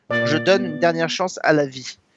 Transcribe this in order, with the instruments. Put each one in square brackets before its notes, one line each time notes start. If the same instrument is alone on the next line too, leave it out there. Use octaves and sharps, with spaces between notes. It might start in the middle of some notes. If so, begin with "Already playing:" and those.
[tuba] A#2 [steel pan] D5
[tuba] B3